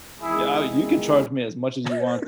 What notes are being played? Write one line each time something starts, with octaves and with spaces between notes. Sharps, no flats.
E2 D#3 G#3 E4 G#4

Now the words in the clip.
yeah, you could charge me as much as you want.